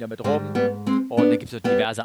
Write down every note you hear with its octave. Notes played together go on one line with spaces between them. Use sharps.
G#2 G3 G#3
G3 B3
G#3 C4
B3 D4
G3 B3